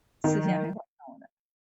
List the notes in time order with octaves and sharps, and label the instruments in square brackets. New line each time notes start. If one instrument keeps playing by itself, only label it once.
[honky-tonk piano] D#3